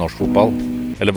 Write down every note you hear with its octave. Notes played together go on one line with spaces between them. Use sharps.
B2 G3 B3 D#4